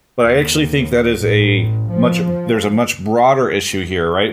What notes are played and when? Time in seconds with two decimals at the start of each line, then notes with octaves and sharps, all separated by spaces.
0.23 D#2
1.17 A1
1.89 F3